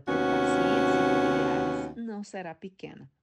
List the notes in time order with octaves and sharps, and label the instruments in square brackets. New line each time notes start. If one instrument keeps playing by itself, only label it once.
[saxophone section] D#2 C3 B3 C#4 F#4